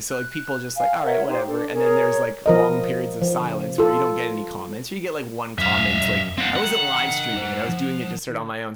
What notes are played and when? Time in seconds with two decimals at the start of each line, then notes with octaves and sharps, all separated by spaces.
0.10 F#6
0.77 F5 G#5
1.03 A#4 C#5 E5 F#5
1.27 D#4 G4 C5
1.47 D4 A4
1.74 G#4 A#4 C#5
2.46 F3 A#4 D#5
3.22 F3
3.78 F4 A4
5.59 F#2 E5 F5
6.38 C4 F5 F#5
6.55 D#5 F#5 G5
7.33 D#4 C5
7.69 F3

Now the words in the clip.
So like people just like, all right, whatever. And then there's like long periods of silence mm. where you don't get any comments or you get like one comment. Like I wasn't live streaming it. I was doing it just sort of on my own.